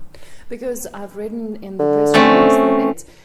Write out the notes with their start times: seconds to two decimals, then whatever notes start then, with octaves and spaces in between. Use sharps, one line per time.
1.80 D3
2.14 A3 C4 C#4